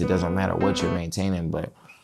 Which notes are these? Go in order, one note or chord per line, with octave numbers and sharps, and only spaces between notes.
B3
C4
B3
A3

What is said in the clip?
It doesn't matter what you're maintaining, but,